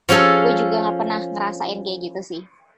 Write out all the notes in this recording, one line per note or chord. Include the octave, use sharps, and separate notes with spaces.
F3 C#4 G#4 A4 C#5